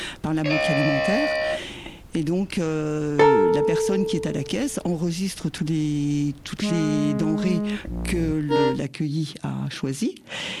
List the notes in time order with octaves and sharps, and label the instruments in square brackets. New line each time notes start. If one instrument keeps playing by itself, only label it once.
[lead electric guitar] C#5 D#5
[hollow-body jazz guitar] A4 A#4
[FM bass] G#3
A#1
[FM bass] D4 [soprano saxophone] A#4